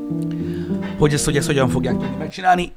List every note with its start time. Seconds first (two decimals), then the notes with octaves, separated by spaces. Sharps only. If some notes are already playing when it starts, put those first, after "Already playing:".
Already playing: A#3 D4
0.10 E3
0.40 F2
0.70 G3
1.00 A#3
1.30 E3
1.60 E2
1.90 G3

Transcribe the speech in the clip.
hogy ezt, hogy ezt hogyan fogják tudni megcsinálni.